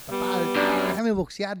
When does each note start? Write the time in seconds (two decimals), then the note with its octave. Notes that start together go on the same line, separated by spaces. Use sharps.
0.11 G3 B3
0.56 F#2 D4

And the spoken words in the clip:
Papá, déjame boxear.